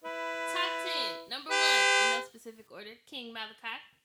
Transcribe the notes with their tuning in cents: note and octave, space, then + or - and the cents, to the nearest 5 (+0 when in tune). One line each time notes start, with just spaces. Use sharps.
E4 +0 B4 +10
G4 +25 C5 -45